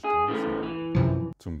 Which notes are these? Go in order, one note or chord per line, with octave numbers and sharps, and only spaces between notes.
G#4
C#3 E3 A3
E3
F#2 C3 F3